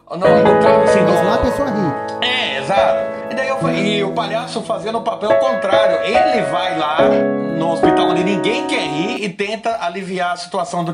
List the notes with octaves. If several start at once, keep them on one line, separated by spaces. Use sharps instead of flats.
A2 E3 G#3 C#4 B4 D#5
G#4 B4
A4 C#5
B4 D#5
C#5 E5
E3 B3
C#5 E5
C#5 E5
D#5 F#5
C#3 G#3 B3 C#5 E5
D#4 F#4